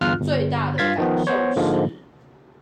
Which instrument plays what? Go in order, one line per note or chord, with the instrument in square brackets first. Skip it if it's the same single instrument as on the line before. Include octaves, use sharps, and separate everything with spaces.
[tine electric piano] G1 E2 G2 F4 F6 F#6
G1
G2 F4 F5 G#6 A6 B6
D#3 F3 B3
B3 C5 C#5
G#2 D3 F3 G#3 A#3